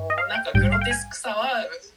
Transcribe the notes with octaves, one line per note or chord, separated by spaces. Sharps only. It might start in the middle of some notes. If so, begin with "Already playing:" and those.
Already playing: G2
D#5
F5
G5
A#1 G#2 G3 G5
F5
G5
G#5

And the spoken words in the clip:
なんかグロテスクさは